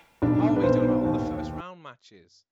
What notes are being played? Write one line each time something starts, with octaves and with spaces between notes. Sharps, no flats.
B1 B2 D4
B4
B1 B2 C5
D#2 D#3